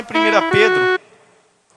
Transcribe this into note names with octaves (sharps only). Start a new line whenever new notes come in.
E4
E4
F#4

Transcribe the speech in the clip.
em 1 Pedro,